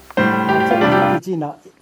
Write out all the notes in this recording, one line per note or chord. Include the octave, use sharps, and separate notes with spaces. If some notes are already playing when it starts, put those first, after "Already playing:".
A2 G3 C5
G4
G4
F4
C3 G3 D4
G4
F4